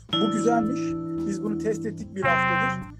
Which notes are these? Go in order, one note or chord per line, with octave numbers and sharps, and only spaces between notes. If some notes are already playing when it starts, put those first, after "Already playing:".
E3 D4 E4 D5
C3 F#3 C4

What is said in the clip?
bu güzelmiş, biz bunu test ettik bir haftadır.